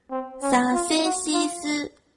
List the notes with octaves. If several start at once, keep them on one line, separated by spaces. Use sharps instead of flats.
C4
C#4
F4
F#4
F4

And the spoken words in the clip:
させしす、